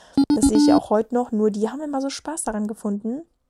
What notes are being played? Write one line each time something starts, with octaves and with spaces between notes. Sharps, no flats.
C#4
D4
C#4
D4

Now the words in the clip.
Das sehe ich ja auch heute noch. Nur die haben immer so Spaß daran gefunden,